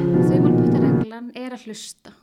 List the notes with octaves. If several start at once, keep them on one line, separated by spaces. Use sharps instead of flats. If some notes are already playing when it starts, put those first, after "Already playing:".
Already playing: C#3 F3
B2 D#3
A#2
B2
C#3